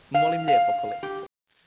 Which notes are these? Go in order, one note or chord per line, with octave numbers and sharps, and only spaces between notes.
F5
F5
G4